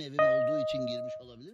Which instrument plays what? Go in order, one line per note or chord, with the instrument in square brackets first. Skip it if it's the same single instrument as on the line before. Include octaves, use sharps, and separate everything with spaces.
[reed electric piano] D#5